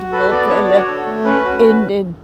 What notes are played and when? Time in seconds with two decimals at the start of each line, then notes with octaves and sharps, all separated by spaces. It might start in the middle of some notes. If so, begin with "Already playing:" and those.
Already playing: F#4
0.12 A4 B4
0.31 B3 D5
0.49 D4 C#5
0.63 D5
0.68 F#4
0.76 C#5
0.87 A4
1.06 A3
1.24 C#4 B4
1.44 F#4
1.63 C#4